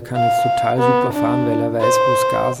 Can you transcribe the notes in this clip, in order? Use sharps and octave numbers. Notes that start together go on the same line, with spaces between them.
F5
B3
D4
C5